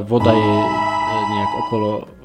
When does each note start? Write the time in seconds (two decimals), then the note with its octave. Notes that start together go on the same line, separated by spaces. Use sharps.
0.20 G#1 E5 G#5 A#5 B5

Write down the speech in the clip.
voda je e, nejak okolo,